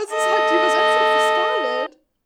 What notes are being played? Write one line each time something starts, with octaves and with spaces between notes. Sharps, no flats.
A4 D#5